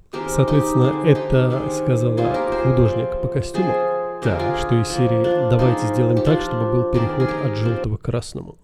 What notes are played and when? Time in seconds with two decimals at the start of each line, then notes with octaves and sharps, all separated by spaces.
0.13 D#3 G#3 C4 G4 A#4
0.48 D#4 G4
0.81 D3 G#3 C4
1.15 D#4 G4
1.50 C3 D#3 G#3
2.17 C3 G3 A#3 F4 G#4
2.34 G4 A#4
2.52 G#4 C5
2.85 F3 C4
3.54 F3 G#3 C4 G#4 C5
4.22 D3 G#3 C4 G4 A#4
4.39 F4 G#4
4.90 F3 A#3
5.24 D4 F4
5.59 F3 G#3 C4 D#4
6.17 G4
6.26 F3 C4 D4 F4
6.94 D#3 G#3 C4 A#4 D5
7.20 G#4
7.28 G4 A#4
7.63 F3 C4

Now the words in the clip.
Соответственно, это сказала художник по костюму, Так, что из серии «давайте сделаем так, чтобы был переход от желтого к красному».